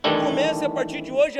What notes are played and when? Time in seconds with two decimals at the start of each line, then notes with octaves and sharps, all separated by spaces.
0.04 D#3 E3 G3 A3 D4 E4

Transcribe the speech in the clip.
Comece a partir de hoje